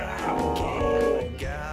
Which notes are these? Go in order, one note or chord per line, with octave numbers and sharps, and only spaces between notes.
E2 G#2 C3 D#3
B3 D4 A#4 C#5